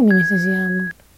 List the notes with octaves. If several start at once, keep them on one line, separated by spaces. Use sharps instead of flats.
G#6